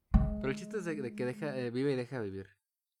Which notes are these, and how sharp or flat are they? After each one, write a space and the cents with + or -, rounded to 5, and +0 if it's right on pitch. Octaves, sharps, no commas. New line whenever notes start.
G#3 +15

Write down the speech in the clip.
Pero el chiste es de, que deja, eh, vive y deja vivir.